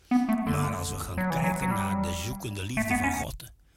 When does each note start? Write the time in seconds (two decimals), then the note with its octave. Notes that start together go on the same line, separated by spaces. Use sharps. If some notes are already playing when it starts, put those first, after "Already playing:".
0.11 B3
0.29 A3
0.47 D3
1.18 F#3
1.30 E3
1.44 F#3
1.62 F#3
1.71 G3
2.77 A3
2.91 B3
3.04 C#4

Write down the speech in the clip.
Maar als we gaan kijken naar de zoekende liefde van God,